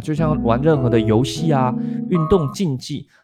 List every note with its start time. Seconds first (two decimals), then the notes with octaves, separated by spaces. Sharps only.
0.17 B1 B2 G#3 A3 B3
0.73 A#1 D#2 A#2 E4 G#4 E5
1.36 D3 D#3 A3 B3 A#4
2.15 D#5 C6 C#6 D#6